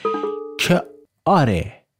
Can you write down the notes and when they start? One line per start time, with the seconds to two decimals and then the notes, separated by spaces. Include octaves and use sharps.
0.05 A4
0.14 D4
0.23 G#4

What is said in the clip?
که آره